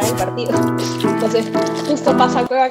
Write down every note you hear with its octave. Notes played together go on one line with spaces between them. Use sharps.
B2 B3 E4
B2 B3 E4
E3 A3 E4 A4
E3 A3 E4 A4
E2 E3 G3 B3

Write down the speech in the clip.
ver el partido. Entonces justo pasa Cueva